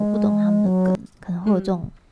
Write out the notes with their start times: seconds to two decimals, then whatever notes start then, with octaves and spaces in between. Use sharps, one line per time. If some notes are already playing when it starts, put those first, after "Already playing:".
Already playing: G#3
0.66 F#3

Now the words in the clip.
我不懂他们的梗，可能会有这种